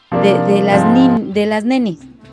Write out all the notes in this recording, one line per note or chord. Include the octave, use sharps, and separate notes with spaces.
C3 F3 A#3 D4
G#2 F3 G#3 C4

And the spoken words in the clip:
de, de las nin, de las nenis.